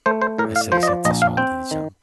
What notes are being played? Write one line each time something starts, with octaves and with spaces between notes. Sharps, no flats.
A3 C5
C5
A2 A#4
F5
F3 C5
D#5
D5
A#1 D#5
F5
C4 G5
D#3